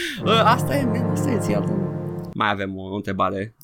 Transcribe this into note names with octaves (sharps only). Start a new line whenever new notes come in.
G#2 D3 D#3 F3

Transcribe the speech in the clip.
uh, asta e, man, asta e, ții altă nu. Mai avem o întrebare.